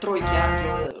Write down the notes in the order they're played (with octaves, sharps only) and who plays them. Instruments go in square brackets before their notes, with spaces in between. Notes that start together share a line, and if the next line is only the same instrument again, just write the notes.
[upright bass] E1 D2 [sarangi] F3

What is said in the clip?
тройки ангелы,